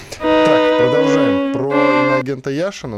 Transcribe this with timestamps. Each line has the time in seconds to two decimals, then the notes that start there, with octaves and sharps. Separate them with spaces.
0.22 D#4 B4
0.97 C#4
1.72 D4 C5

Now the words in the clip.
Так, продолжаем. Про иноагента Яшина.